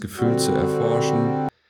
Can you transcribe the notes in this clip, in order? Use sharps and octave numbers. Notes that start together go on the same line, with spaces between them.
D3 G3 C4 F#4